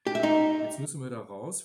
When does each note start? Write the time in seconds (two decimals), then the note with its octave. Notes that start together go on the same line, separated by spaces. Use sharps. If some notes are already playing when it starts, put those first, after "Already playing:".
0.07 G4
0.15 E5
0.23 D#4